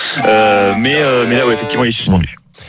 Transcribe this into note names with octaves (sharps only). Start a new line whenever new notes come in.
A#3 G5
B4 D5
A4 D5